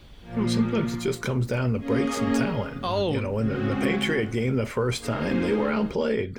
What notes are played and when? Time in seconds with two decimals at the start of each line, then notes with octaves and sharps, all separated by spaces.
0.19 A#2 F3 A#3
1.78 A#3 C#4 G#4 D#5
3.35 C#3 G#3 C4 F#4
4.94 A#3 D#4 G#4 C5